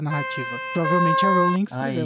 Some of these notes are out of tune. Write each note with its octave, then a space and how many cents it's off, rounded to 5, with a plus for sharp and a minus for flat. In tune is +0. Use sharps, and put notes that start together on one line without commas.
C5 +0
C5 +35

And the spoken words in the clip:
narrativa. Provavelmente a Rowling escreveu.